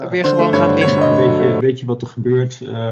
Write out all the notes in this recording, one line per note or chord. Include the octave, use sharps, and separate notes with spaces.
D3 C5
A3
G2 C#5
D3
D3 C#5
D3
D#5
A3
F#3
A3